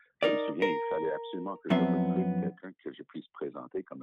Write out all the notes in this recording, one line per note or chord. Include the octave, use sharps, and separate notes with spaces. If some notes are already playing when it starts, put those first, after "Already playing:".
D#4 A#4 D5
A#4
F#2 F3 B3 C4 E5